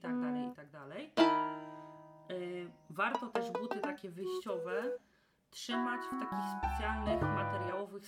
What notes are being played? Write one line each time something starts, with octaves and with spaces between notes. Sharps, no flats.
B3
D#3 E4 A#4 A5 B5
B5
A#3
B4
G4
D4
F#4
B4
A#4
B4
E4 F#4
C4
G3 G#5
C#2 G5 A5
D2 F4 D#5 E5
G#2 D3 D#4 B4 D5 G5 D6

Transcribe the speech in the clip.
tak dalej, i tak. Y, warto też buty takie wyjściowe trzymać w takich specjalnych materiałowych